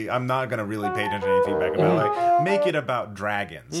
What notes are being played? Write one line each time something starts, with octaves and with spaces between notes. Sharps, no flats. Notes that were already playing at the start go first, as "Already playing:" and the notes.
F#4
A5
B4
D#2
F#2
G#4
F4
D4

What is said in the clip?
I'm not gonna really pay attention to any feedback about like make it about dragons,